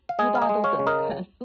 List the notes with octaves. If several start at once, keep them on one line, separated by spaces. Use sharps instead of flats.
F5
G#3 D#5 G#5
F5
D#5 G#5
G#3
C#5 F5
C#3
A#4 D#5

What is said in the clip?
因为大家都等着看，